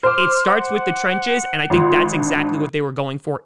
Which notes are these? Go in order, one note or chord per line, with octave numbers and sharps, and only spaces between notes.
C5 D6 F6
F#5
G#1 F4
D4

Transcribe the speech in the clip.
it starts with the trenches, and I think that's exactly what they were going for